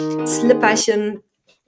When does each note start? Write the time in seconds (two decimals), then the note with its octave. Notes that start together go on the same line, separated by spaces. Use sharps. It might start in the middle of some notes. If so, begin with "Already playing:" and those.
Already playing: D#3 D#4
0.18 G#3 B3 G#4
0.32 G4
0.45 G#4
0.62 C3 A#4